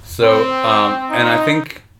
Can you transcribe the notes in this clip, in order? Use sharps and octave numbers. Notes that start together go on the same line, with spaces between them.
C4
D#4